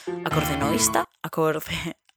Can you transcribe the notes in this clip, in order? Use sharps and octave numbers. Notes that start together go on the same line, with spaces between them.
F3
D#2
A2
C#6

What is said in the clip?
acordeonoísta, acorde,